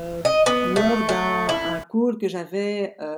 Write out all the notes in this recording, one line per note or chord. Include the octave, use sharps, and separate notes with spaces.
D#5
B3
A3
A3
E4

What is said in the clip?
lors d'un call que j'avais